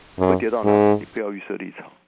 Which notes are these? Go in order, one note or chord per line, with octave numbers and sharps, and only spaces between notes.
F#2
G#2